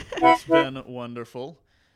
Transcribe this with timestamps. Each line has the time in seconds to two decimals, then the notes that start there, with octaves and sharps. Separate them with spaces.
0.19 E4 B4 F#5 B5
0.49 E4 B4 E5